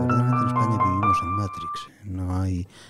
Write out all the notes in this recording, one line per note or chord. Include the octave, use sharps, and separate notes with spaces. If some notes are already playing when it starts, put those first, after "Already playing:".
Already playing: B2
E6
D6
C6
C6
D6